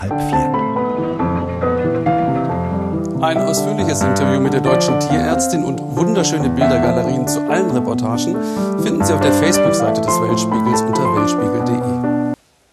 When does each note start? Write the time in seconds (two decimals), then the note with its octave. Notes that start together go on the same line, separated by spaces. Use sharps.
0.11 D3 G5
0.32 C4 A5
0.54 A3 B5
0.76 B3 B5
0.98 E3
1.19 F2
1.41 F2
1.63 B3
1.84 E3
2.06 E3 F5
2.28 C3
2.49 F2
2.71 G3
2.93 E3
3.15 C3
3.35 G3 E5
3.57 D3
3.79 G2
4.01 G2
4.22 G3
4.45 D3
4.66 F3 D5
4.88 D3 D5
5.09 E2 F5
5.31 C4 F5
5.53 F3
5.74 D3
5.97 F3
6.18 D3
6.40 E2
6.61 E2 E5
6.83 F3
7.05 D3
7.27 D4
7.48 A3
7.70 B2
7.92 B2
8.13 D4
8.34 A3
8.56 G3
8.78 E3
9.00 G2
9.21 D4 C5
9.42 G3
9.54 D5
9.65 E3
9.80 F5
9.86 A3 E5
10.08 F3 C6
10.29 A2 C6
10.52 A2 B5
10.66 B5
10.73 A3 A5
10.93 F3 B5
11.05 C6
11.16 D4 D6
11.38 B3
11.60 B2
11.81 B2
12.04 D4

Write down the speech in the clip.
halb vier. Ein ausführliches Interview mit der deutschen Tierärztin und wunderschöne Bildergalerien zu allen Reportagen finden Sie auf der Facebook-Seite des Weltspiegels unter weltspiegel.de.